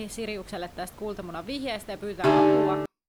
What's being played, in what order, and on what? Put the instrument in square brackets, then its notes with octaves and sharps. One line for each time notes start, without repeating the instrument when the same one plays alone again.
[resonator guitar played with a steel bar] D3 A3 G#5 [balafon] D#4 G4 E5